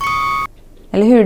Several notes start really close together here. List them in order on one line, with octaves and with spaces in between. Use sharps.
C#6 C#7 D#6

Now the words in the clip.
Eller hur?